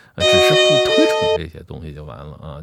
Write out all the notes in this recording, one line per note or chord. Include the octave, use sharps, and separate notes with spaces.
F#4 D#5
D#5
A4 D#5